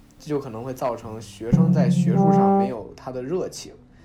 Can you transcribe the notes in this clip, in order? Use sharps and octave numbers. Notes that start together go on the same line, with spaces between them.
C#3 F3 F#3
G3